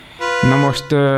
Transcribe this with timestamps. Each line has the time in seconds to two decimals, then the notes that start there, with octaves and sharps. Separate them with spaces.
0.21 F4 B4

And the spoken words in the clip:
Na most